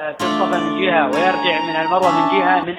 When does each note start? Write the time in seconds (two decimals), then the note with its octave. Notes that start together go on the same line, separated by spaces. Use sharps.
0.19 A3 D4 F4
0.53 D5
1.13 C#5 G#5 A#5
2.02 C#4 D4 E5 A5